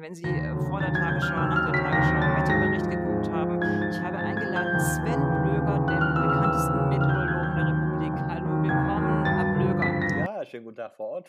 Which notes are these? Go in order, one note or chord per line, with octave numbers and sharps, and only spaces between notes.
D#2 A#6
D3 F#3
D#2 A6
G#6
D3 F#3 G6
F6
D#2 E6
F6
D3 F#3
B6
D#2 A#6
D3 F#3 A6
G#2 A#6
F3
G#2
F3
G#2 G#6
A6
F3
G#2 A6
G#6
F3
G6
D#2
C#3 E3
D#2
C#3 E3
D#2 F#6
F6
C#3 E3 E6
F6
D#2 E6
C#3 E3
D#2 F6
G6
F#6
D#3 F#3 G#6
G6
D#2
D#3 F#3
D#2
D#3 F#3
D#2 G#6
D#3 F#3
G2 A6
D3 F3
G2 B6
A#6
F3